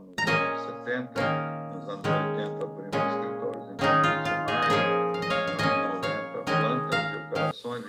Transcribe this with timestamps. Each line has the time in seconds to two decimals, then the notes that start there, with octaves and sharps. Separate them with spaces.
0.18 A#5
0.27 A#2 A#3 C#4 D#5 G#5
1.16 D#3 A#3 C#4
2.04 D#3 G#3 C#4
2.93 A#2 G#3 C#4
3.79 D#3 A#3 C#4 D#4 G#4
4.04 F4
4.25 F4
4.48 D#4 G#4
4.62 D#5
4.70 A#2 F3 A#3 C#4 G#4 C#5
5.14 F5
5.22 D#5
5.30 C#5 F5
5.47 F5
5.59 A#2 A#3 C#4 D#5 G#5
6.03 C#5 F5
6.47 D#3 G#3 C#4 D#5 G#5
6.92 F5 A#5
7.35 D#3 C#4 F5